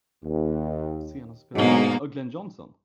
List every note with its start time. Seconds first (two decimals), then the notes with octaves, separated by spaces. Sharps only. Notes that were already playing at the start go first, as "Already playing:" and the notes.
0.24 D#2
1.54 G#2 B2 D3 F#3 G#3 A#3